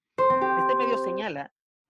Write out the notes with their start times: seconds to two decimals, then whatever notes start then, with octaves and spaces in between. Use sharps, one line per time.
0.18 C5
0.30 C4
0.41 G4